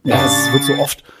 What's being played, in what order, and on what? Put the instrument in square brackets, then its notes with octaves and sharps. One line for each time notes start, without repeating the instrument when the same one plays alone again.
[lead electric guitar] C#3 [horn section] D4 [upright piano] G4 F5 C#6 [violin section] A6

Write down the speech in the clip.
Ja, es wird so oft